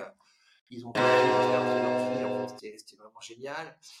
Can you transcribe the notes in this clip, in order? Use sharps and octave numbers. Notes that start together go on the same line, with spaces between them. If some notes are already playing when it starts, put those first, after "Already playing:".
G#2 B2